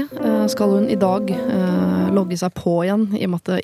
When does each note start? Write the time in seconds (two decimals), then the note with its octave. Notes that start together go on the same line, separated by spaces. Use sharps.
0.11 B2 C4
0.19 D4
0.27 C4
0.35 A3
0.58 A3 C4
0.81 B2
1.05 B2 C4
1.29 A3 B3
1.37 C4
1.53 A3
1.68 D4
1.75 B2
1.93 D4
1.99 B2 E4